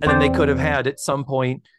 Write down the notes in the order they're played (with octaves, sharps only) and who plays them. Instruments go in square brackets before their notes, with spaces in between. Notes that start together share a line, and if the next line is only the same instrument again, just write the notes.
[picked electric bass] E2 [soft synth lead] C4 [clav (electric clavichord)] C5 D5 G5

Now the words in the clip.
And then they could have had at some point,